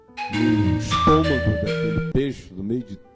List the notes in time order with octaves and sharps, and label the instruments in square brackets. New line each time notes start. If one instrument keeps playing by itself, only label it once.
[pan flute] G#5
[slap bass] A2 A#3 [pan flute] D#4
[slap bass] E2 [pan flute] D6
[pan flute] D5
[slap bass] E3 [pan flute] A#4